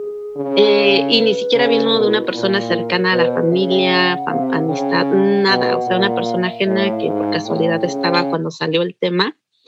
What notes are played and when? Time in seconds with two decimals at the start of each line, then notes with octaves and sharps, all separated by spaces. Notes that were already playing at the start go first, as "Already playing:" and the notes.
Already playing: G#4
0.37 C#3
0.76 A4
1.16 B4
1.55 C#3
1.94 B2 A#4
2.07 E4
2.20 E4
2.34 A#2
2.72 A#4
3.12 B2 B4
3.25 C5
3.38 B4
3.52 C#3 E5
3.71 G5
3.91 F#5
4.29 C3 F5
4.43 E5
4.57 F#5
4.69 C#3 G5
5.48 B2 F#5
5.87 A#2
6.26 F5
6.46 E5
6.66 A2 D#5
6.79 E5
6.93 F5
7.05 G#2
7.45 A2 G5
7.85 C#3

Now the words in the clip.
Eh, y ni siquiera vino de una persona cercana a la familia, amistad, nada. O sea, una persona ajena que por casualidad estaba cuando salió el tema